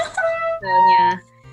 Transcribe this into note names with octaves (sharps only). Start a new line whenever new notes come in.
E5
A#5